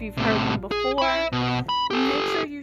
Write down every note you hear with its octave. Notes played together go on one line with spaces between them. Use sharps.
A2 C3
G#4
E5 B5
B2
B5
G4 A4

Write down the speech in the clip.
you've heard them before. Make sure you